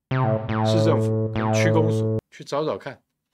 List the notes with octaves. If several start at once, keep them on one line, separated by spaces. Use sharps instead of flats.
C3
A2
A2
A2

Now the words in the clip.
市政府跟区公所去找找看，